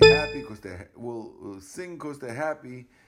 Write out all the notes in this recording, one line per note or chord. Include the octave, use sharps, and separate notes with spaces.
A1 A4 A6 D#7